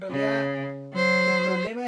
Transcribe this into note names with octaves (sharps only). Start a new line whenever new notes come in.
C#3
F#3 C5